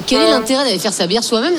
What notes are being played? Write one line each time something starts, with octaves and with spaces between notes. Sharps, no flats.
A3